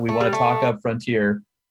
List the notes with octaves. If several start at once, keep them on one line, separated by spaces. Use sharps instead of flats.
A3
G3
A3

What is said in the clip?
we want to talk up Frontier,